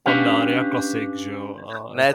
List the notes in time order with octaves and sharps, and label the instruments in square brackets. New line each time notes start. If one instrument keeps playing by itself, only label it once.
[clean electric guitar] C#4 D4 G4 B4 F5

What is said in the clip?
Pandaria Classic, že jo? A... Ne,